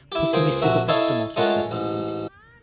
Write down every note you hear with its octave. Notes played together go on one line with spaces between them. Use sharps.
E4 G4
C#2 A#3 G#4 C5 G5
A#1 C3 F#4 A#4 E5
D#4 E4 A4 C#5 F5
G#3 A3 C#4 F4 A#4 F#5
A1 G#2